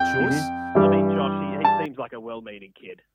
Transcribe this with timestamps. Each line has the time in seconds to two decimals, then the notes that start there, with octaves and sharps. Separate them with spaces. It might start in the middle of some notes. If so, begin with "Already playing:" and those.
Already playing: F2 G5
0.75 G2 E3 G3
1.65 A5